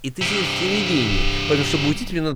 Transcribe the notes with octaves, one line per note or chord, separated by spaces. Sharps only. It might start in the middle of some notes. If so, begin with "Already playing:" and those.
G2 C3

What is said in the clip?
и ты сидишь в середине, потому что уйти тебе надо